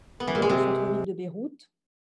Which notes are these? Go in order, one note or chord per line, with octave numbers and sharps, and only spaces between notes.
B3
E3
A#2
G#3
C3